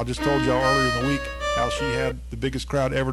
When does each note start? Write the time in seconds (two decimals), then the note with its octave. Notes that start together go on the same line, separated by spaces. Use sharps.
0.18 D#4
0.62 D#5
1.03 C#5
1.41 D5
1.79 A#4